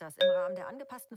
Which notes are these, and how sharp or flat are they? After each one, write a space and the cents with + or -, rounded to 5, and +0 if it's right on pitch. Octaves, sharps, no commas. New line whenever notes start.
C#5 -25